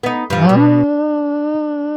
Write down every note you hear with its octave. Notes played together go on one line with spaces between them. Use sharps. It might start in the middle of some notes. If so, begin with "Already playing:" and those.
B3 D#4
G2 F3
B2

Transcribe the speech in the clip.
Ah,